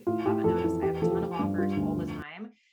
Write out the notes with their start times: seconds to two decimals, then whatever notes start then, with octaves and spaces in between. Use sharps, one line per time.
0.07 A2 F4
0.25 A2 G4
0.44 F2 A4
0.64 E3
0.82 E2 G4
1.02 F3 A4
1.11 G4
1.21 F3
1.39 G2
1.58 G3 F4
1.77 D2
1.96 F2